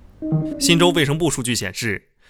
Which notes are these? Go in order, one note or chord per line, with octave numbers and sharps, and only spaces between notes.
D#4
D#3
D#4
D4
C#4